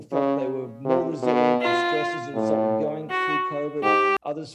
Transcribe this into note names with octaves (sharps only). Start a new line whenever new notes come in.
C#3
C3
B2
F4
A2
F#4
G#2 G4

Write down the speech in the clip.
felt they were more resilient to stress as a result of going through COVID. Others